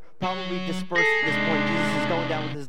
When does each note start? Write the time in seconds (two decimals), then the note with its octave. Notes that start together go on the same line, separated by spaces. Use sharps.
0.23 F#3 C#5
0.96 G#4 A4 A#6 C7
1.28 C3 G#3 D4 D#4